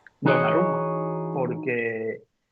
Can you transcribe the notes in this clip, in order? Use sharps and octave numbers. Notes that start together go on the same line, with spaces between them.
E3 D#4 F#4 G#4 C#5 D#5